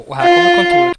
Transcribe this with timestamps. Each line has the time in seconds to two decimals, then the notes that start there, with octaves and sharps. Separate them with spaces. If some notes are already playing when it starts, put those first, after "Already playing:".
0.21 F4